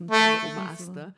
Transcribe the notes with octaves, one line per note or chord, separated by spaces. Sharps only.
A3